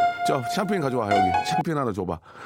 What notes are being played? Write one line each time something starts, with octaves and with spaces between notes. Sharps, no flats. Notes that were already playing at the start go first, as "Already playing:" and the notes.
Already playing: F5
F5
F#5
G#5